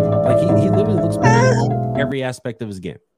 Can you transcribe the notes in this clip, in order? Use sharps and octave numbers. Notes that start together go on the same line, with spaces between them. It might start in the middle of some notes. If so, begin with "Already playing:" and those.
Already playing: A1 G#2 G#3 D5 E5
D5
E5
D5
A1 G#2 G#3 D5
E5
E5
B1 B2 G#3 F5
E5
F5
B2 E5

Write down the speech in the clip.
like he he literally looks better in every aspect of his game.